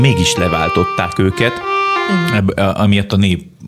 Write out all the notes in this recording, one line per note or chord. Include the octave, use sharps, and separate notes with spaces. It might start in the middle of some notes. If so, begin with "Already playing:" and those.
Already playing: A#4
G4
F4
G4
F4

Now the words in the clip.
mégis leváltották őket, igen. Ebb, amiatt a nép